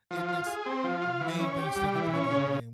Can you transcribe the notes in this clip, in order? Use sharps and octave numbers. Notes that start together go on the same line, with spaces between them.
F3
F4
G#4
C4
F3
F4
E3
C#4
G4
G3
E3
C#4
C#3